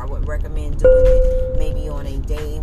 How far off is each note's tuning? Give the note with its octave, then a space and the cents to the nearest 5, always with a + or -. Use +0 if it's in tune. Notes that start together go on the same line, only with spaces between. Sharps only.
C5 -30